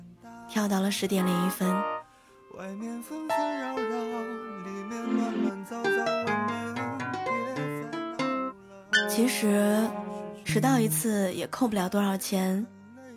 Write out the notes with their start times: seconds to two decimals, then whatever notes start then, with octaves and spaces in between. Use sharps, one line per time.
1.15 C4 C#4 D#4 G#4
1.61 D4 F4 A#4 D#5 A#5
3.29 E5 A5 A#5
3.77 A4
5.00 A3 C4 F4
5.84 G4
6.06 E5
6.27 G#3
6.48 A#3
6.76 A#2
7.00 B2
7.13 F#4
7.26 C5
7.56 D3
7.93 E4
8.19 C4
8.93 F#3 G#3 F#6 G6 A6
10.49 D#3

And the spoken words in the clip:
跳到了十点零一分。外面纷纷扰扰，里面乱乱糟糟，我们别再闹了。其实，迟到一次也扣不了多少钱，